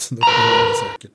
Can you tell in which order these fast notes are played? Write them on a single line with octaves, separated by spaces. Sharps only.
A#5 B4 A#4